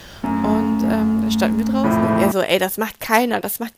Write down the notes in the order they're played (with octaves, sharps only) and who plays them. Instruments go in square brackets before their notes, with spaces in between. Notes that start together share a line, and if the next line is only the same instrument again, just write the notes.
[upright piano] F#2 [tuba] A3
[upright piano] F#2
F#2
F2 A2
F2 A2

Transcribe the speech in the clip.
Und ähm, dann standen wir draußen und er so, ey, das macht keiner, das macht